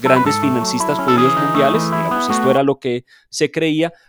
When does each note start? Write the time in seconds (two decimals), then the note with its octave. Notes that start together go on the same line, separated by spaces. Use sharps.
0.04 F#3 A4
0.16 B4
0.24 G#2 A4
0.42 A3
0.61 F#3
0.80 E4
0.99 C#4
1.08 A4
1.17 E3 G#4
1.37 D#4
1.54 A3
1.74 E3
1.92 E4
2.11 B3
2.30 A3 F#4